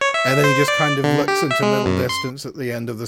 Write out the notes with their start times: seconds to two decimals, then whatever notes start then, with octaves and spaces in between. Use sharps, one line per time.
0.01 C#5
0.14 E5
0.44 C5
0.68 D5
1.04 D3
1.28 G4
1.51 E5
1.62 G#3
1.86 F#2
2.09 C6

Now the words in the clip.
And then he just kind of looks into middle distance at the end of the